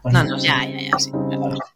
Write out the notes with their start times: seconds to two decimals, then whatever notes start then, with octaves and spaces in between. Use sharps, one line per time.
0.21 C#3 G3 C4 D#4
1.13 C#3 G3 C4 D#4